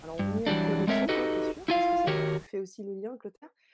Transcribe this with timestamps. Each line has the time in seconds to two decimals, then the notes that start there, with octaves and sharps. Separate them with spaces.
0.19 G2
0.47 E3 F#3 G3 D4
0.87 G#3 A3 C4 A#4 C#5 E5
1.09 D#4 F#4 G4 A4 B4 D#5
1.68 E4 F4 F5
2.07 D#3 F#4 G4 A#4 C#5